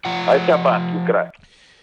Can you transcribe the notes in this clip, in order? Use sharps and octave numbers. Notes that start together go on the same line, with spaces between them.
F3 F4 F#5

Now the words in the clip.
Aí se abate o craque.